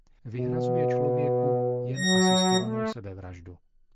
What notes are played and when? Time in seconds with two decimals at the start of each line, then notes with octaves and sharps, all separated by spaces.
0.37 B2
1.96 F#3 A#6
2.58 A3